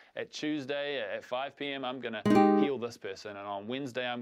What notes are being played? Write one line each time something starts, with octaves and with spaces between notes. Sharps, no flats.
G#3 D#4 G4